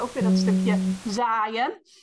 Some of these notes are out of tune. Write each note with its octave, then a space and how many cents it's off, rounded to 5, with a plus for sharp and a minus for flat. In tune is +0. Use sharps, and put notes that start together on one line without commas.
F#3 +20